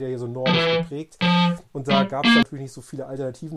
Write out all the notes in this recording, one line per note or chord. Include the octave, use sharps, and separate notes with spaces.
F3
E3
F3
G3
A#3